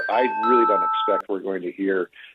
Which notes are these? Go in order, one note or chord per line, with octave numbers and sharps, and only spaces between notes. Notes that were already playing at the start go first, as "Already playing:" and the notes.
Already playing: G6
A5
E6